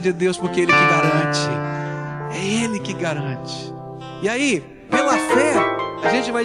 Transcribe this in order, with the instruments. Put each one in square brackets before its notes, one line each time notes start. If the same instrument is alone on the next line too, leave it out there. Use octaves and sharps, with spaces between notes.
[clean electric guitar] D3 D5
[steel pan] D#4 C5 F#5 D6
D#4 A5 C#6
F4 A#4 B4 A#5
E4 G4 D#5 E5 C#6
C6
G#4 A#4 D#5 F5 G5 A#5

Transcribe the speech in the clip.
de Deus, porque é Ele que garante. É Ele que garante. E aí, pela fé, a gente vai